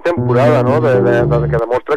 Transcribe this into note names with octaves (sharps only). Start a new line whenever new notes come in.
B2
B3 D4
B2
G3 D4 F4
D2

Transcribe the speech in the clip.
temporada, no? De, de, de, que demostra